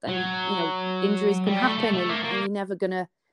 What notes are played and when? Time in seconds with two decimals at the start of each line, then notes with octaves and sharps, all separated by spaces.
0.09 F#3
1.47 G3
1.63 A3
1.78 A3
1.94 A3
2.09 A#3
2.24 A#3